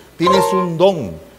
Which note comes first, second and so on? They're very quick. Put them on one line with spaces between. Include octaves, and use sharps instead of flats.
C5 C6 C#5 A#4 A5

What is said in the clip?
tienes un don,